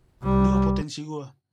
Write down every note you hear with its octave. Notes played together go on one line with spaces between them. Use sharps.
C2 G3